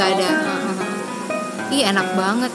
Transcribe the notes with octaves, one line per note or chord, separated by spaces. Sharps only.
G4
D#4
C#4
G#3
B3
D#5
A2
F#3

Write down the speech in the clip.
nggak ada. Heeh. Ih enak banget.